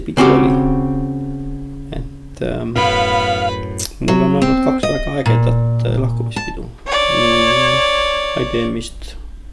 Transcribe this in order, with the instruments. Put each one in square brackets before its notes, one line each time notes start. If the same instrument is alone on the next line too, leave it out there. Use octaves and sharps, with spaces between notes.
[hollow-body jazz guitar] C#3 C4 F#4 G4
[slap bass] F#2 A2 [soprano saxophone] B3 [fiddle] B4 B5 [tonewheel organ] F5
[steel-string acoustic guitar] F#3
C4
D#5
A#2
A5
[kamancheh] C#5 D5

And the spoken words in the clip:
pidu oli. Et ähm, mul on olnud kaks väga ägedat lahkumispidu nii IBM-ist